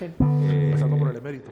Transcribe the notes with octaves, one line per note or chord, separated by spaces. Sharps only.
D3 B3